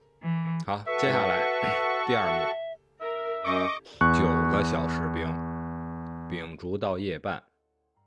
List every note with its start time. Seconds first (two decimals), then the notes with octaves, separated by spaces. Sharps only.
0.22 E3
0.86 F#4 A4 B4 E5 C#6
2.23 E5
3.01 A#4 E5
3.44 F#2 D#5 C#6 D6
4.01 E2 C#6 F#6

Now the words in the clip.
好，接下来第二幕，九个小士兵，秉烛到夜半，